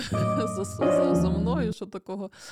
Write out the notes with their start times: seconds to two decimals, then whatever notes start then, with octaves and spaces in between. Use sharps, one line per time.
0.12 F#2 A2 D#5 D6
0.81 C#4 D4 F4 C5 D5 D#5
1.11 D#2 F3